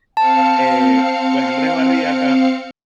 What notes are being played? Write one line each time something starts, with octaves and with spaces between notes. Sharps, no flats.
C4 F5 A5 C#7